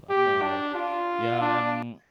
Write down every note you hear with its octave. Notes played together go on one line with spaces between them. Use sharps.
G4
D4
F4
D4